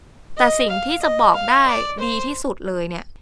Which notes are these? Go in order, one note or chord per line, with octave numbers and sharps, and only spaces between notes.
D#5
F5
D#5
F5
D5
C5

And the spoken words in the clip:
แต่สิ่งที่จะบอกได้ดีที่สุดเลยเนี่ย